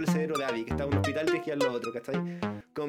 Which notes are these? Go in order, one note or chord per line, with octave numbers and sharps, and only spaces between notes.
F3
D6
A#4
D#2
G2
D#5
F4
B4
D#6
F3
G#2